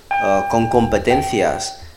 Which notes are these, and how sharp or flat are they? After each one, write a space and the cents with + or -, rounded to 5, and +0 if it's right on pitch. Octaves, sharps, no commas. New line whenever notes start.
G5 +30
G5 -20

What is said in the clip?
eh, con competencias